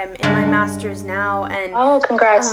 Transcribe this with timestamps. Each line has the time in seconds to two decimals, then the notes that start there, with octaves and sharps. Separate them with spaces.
0.23 G2 C#3 G#3
0.48 D4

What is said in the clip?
I'm in my master's now, and oh, congrats!